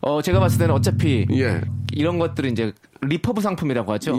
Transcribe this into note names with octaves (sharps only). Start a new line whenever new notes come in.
G2 A#2 C#3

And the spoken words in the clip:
어, 제가 봤을 때는 어차피 예. 이런 것들은 이제 리퍼브 상품이라고 하죠.